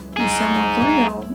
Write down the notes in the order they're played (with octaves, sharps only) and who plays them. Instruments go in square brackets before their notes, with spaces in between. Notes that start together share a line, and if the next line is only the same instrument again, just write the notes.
[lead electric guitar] D#4 G#4